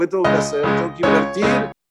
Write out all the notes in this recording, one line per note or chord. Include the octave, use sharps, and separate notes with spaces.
C#2 C#3 G#3 D#5
C#2 C#3 G#3
C#2 C#3 G#3 C#5
C#2 C#3 G#3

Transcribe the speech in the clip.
¿Qué tengo que hacer? Tengo que invertir